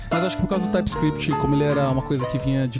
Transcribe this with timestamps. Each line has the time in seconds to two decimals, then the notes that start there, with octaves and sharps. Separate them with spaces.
0.11 D4 B4 E5 F5
0.53 G#3 A3 B3
0.92 D2 A#2 A#4
1.31 G#4 A5
1.69 D3 A#3 A4
2.19 C3 B4 D#5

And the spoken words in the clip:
Mas acho que por causa do TypeScript, como ele era uma coisa que vinha de